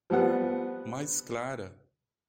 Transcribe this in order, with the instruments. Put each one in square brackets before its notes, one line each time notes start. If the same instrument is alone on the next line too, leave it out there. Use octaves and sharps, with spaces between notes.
[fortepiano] F3 G3 B3 F#5